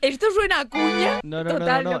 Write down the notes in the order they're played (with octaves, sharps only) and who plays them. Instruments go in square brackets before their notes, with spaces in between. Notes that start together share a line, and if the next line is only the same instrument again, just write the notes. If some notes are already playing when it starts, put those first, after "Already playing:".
[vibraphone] G#3 A4 [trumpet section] B3 G#5 D6 [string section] B4 F#5